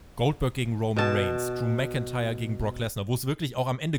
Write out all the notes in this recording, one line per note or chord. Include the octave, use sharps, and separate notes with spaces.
B2 A5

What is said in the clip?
Goldberg gegen Roman Reigns, Drew McIntyre gegen Brock Lesnar, wo es wirklich auch am Ende